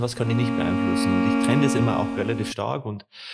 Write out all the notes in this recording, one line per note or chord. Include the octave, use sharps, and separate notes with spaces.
A#3 C#4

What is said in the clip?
was kann ich nicht beeinflussen. Und ich trenne das immer auch relativ stark und